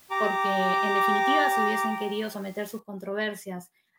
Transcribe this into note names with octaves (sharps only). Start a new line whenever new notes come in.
G4 A#5 D6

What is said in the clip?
porque en definitiva si hubiesen querido someter sus controversias